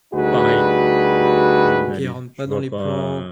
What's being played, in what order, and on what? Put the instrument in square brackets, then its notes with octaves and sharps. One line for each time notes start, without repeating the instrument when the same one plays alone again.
[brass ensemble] D2 G3 D#4 F#4 G#4 B4